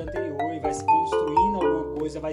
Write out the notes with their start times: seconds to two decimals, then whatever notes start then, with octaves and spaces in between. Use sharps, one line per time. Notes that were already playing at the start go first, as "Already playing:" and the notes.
0.08 D5
0.15 D#4 G4 C5 D#5
0.39 F5
0.64 D4 G4 A#4 G5
0.88 A5
1.12 F4 A4 C5 C6
1.28 C6
1.37 A#5
1.61 D4 F4 A4 C5 C6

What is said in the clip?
anterior e vai se construindo alguma coisa, vai